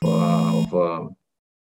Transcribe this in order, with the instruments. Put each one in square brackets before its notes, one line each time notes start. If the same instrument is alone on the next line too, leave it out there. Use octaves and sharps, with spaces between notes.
[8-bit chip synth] E3 A3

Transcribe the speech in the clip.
а, в